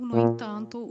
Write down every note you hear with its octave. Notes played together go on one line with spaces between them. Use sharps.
A#2